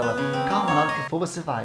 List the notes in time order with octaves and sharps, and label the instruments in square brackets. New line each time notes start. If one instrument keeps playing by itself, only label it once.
[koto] B3
C#3
C4
A#3
C#5
D#5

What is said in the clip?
Ela, calma, na hora que for você vai.